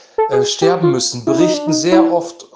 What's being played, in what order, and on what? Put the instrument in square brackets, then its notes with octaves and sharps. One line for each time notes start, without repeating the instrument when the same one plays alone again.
[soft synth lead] A4
G#4
G4
F4
E4
D#4
D4
D#4
E4